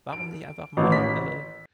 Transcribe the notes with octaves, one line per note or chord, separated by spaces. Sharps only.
D7
A1
B6